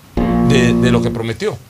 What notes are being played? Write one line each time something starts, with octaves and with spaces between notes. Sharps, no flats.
A#1 A#2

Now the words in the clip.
de, de lo que prometió.